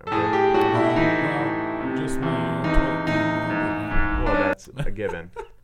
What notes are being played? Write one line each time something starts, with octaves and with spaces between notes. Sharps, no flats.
A4
A2 G#4
G4
A2 F#4
E4
E3 D#4
A2
C3
E2
E2 D#4
E2 D#4
G#2
G#2
D4
C#4